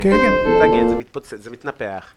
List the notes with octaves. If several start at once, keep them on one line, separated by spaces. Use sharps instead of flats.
G2 C5
F2
E2 A4
F2
E2
A#2